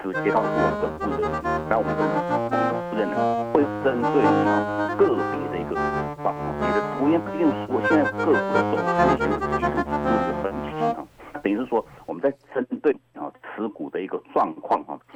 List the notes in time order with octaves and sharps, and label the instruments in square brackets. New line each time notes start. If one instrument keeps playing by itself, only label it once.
[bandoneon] D#3 C5
A#4
G#3
G4
D#2 F4
D#2
D#2 G4
G#4
D#2 G#4
G4
D#2 F4
D#3
G#3 F4
D#4
F3
D4
A#2 D4
A#2 C4
F3
G#3
A#2 A#3
A#2
G#2
D#3
D#3 D4
G#2 D4
G#3 D#4
G#2
D#4
G#2 F4
G4
G#2
G4
D3
D2
D2 G4
D3
D3
D2
G#3 G#4
D3
G#2
G3
G#2
G#2
C5
G#2 A#4
C5
G#2
A#4
G3 C5
G#2 A#4
F3 A#4
G4
D2 F4
G#4
D2 A#4
G#4
D2 G4
G4
D2 F4
F4
D2
D4
F3 C4
D2
D2
D#3
A#3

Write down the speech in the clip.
直接告诉我们的负责人，那我们的我们的负责人会针对你哦个别的一个。棒哈，你的因为毕竟说现在个股的走势已经是极度极度的一个分歧哈，等于是说我们在针对啊持股的一个状况哈，